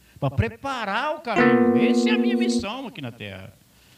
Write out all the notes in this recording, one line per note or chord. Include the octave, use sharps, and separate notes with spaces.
A#3 B3 F4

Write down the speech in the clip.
para preparar o caminho. Essa é a minha missão aqui na Terra,